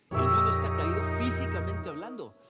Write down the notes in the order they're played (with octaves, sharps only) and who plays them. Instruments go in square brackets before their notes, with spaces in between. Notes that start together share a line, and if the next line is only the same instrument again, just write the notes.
[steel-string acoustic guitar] F2 A#2 G4 [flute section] D#4 A#4 D#6 [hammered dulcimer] C#5 E5